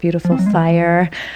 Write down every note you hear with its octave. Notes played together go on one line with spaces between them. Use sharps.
F3
C4
F#3
G#3
E3